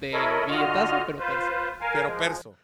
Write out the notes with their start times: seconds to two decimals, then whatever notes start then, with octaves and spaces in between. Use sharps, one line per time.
0.13 E4 A4 A#4 C#5 D#5 B5
0.49 D3 F4 F#4 D#5 F6
1.19 F4 B4 C5
1.81 A#4 F5 G#5
2.07 F3 G#3